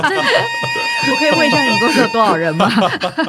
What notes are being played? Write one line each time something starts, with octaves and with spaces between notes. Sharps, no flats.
A#5 D#7